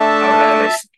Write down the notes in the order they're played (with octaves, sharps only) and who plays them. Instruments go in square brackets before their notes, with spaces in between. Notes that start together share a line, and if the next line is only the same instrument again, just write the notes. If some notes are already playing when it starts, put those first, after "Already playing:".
Already playing: [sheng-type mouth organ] A3 D4 A4 E5 A5